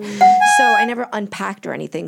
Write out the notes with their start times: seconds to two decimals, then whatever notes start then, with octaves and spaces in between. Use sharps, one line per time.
0.21 F#5
0.41 G#5